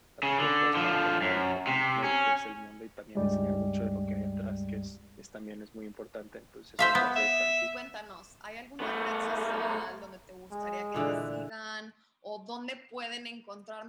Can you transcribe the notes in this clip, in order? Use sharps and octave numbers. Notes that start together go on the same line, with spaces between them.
C#3
D3
D3 F3
F#2
C3
C#4
C#2 G2 G3 G#3
C5 E5 F5
B3
E5
A3 B3
G#3
A#2 D3 E3